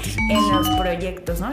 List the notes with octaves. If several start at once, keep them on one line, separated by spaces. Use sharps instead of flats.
A3
D4 C6
D#4
F#5